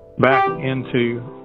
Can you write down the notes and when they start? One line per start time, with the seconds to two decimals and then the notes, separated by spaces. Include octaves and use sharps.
0.30 G4